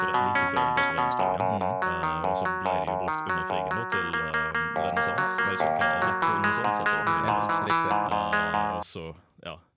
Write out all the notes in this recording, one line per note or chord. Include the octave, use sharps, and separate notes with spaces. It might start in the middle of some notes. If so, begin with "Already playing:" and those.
Already playing: F#3
B2
C#4
B2
C#4
B2
F#2
F#2
F#2
F#3
D#3
F#2
F#3
F#2
F#2
D#3
F#3
F#2
F#3
A#3
A#3
A#3
A#3
D#2
A#3
F#3
A#3
D#2
A#3
F#3
E3
G#3
G#2
G#3
E3
G#2
E3
E3
G#2
G#2
G#3
G#2